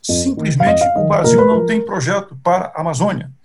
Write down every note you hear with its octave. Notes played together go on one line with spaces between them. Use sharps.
F2
D#3
F5
F2 D#5
F5
D#3 D#5
D#5
A#2 A#4
B4
F3 A#4